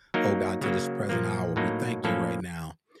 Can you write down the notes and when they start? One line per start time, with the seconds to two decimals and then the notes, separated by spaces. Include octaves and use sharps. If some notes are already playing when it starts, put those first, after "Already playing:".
0.14 F#3 A#3 D#4 A#4
0.61 C#3 F#3 A#3
1.09 A#2 F3 A#3
1.56 A2 F#3 A#3 D#4
2.04 A2 F3 A#3 C#4 A4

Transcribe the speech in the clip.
oh God, to this present hour. We thank you right now.